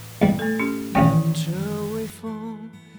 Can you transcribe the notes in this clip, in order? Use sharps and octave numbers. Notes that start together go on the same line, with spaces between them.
E2 G3
A3 A4
C#4 G4
A1 D#3 E3 C#4 G5